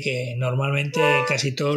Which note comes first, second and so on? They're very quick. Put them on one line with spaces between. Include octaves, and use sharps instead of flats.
B4 A5 D5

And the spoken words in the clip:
que normalmente casi todo